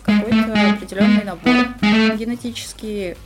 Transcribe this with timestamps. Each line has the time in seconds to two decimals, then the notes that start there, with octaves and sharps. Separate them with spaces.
0.09 G#3
0.32 A3
0.55 G#3
1.01 G#3
1.46 B3
1.83 G#3
1.92 A3